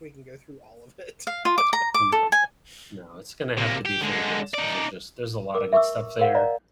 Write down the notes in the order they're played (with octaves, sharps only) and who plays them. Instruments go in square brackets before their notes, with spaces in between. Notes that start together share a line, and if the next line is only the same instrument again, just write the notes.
[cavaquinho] F5
F4
D6
A#5
D6
A4
G#5
[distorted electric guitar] C3 A#3
G4
D3 G#3
D#4 D5
[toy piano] A#4 D6
E5 C#6 D6 E6
A#4 F5 F#5
D5 D#5 A#5